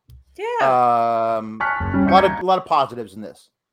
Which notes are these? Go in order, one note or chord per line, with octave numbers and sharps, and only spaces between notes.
G#5 A5 C#6 F6 F#6 B6
F#1
G3 C#4
D#5 F5 C#6 G6 C#7
A#5 G#6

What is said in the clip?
yeah. Um, a lot of a lot of positives in this.